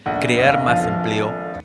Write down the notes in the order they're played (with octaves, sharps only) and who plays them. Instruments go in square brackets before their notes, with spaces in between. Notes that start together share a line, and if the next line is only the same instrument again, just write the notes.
[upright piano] A#1 F#5
B3
D#5
A#1 F5
F3 F5